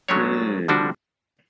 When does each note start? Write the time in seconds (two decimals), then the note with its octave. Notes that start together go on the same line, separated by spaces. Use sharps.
0.08 F#3 G#3 A3 C#4 D4 C#5
0.68 D3 F3 G3 D4 F#4